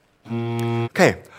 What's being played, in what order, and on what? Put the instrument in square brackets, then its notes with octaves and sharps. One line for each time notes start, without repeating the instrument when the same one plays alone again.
[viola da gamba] A#2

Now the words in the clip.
Okay,